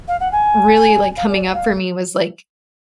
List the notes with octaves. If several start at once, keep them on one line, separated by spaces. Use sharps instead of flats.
F5
F#5
G#5
F5
D5
F5